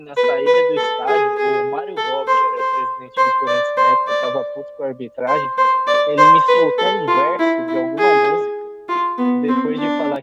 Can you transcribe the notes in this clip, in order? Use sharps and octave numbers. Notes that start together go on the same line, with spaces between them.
B4
B4
A4
G#4
G#4
A4
C5
C5
C5
D5
C5
D5
C5
C5
D5
C5
B4
A4
F4
E4
E4
G#4
F4
B3
C4
D4